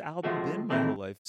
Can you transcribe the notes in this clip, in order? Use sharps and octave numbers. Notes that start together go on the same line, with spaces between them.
D3 F3 G#3 A3 F#4
D#3 E3 G#3 A3 C4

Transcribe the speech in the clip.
album been my whole life?